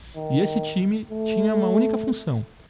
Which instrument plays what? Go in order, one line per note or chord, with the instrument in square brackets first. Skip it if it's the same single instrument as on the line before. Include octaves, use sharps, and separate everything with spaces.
[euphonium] D#3
A3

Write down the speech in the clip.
E esse time tinha uma única função: